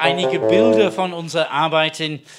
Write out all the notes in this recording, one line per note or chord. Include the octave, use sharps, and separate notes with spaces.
C#3
C3
A2